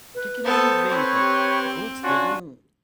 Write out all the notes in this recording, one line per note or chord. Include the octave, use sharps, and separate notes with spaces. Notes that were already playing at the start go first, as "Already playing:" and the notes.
B4
B3 A4 C5
C4 B4 C#5
G4
C#4 D4 F4 F#4